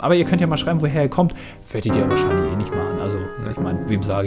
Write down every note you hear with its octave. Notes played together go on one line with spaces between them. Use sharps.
G2 D#3 C4
F#2 D3 C4
F#4
G4
G#4
F2 C#3 E3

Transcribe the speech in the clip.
aber ihr könnt ja mal schreiben, woher ihr kommt. Werdet ihr wahrscheinlich eh nicht machen. Also, Ja. ich meine, wem sage